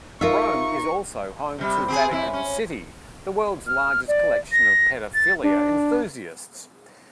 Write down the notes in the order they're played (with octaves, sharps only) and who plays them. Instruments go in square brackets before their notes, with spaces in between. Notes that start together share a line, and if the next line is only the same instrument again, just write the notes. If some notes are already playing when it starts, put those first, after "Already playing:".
[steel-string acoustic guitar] D#4 A#4 [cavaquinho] F4 E5 [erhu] C#6
[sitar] C3 G3
C4 G4 G#4
F2 E4
C#4
[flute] F6
D5
A#6
A6
D4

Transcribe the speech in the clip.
Rome is also home to Vatican City, the world's largest collection of pedophilia enthusiasts.